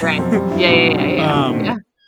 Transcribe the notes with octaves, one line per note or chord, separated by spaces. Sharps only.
F#2 B2
F2 C4
G3
G2 E4
G#2 B2
C4
D3 G3
D#3 E4
B2 D3
D#3 C4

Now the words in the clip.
Right. Yeah. Yeah. Yeah. Yeah. um yeah.